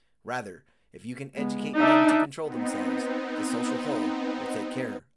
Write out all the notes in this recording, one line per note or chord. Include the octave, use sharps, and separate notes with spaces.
G#3 B3
D4 D#4 E5
B3 C4 D#4